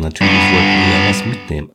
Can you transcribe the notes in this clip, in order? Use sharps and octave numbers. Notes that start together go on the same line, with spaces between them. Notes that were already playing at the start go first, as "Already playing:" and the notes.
G2 B3